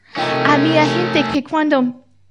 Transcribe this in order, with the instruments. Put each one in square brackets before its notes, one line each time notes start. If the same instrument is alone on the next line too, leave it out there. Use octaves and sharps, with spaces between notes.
[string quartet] C3 A#4 [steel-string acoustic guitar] F3 D#4 G5 [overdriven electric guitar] A3 C#4